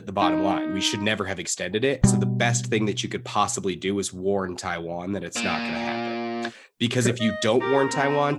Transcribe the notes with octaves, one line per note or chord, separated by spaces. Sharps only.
D#4
B2 G3
A#2
D#5
G4 A#4 A#5
C4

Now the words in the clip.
the bottom line. We should never have extended it. So, the best thing that you could possibly do is warn Taiwan that it's not going to happen because if you don't warn Taiwan,